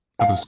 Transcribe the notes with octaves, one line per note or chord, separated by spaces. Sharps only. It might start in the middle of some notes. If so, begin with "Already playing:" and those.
F5